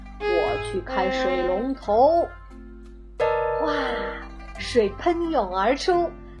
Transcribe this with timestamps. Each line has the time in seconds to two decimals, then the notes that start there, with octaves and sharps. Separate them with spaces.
0.21 G#4
0.89 C4
3.20 A#4 B4 D5 D#5 A5